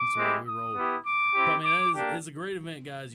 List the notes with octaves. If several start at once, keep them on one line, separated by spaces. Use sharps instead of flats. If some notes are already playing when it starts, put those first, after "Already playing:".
Already playing: D6
G#3 C4 E4 G4
D#6
B3 E4 G4
D6
C4 E4 G4
D6
A#3 D4 G4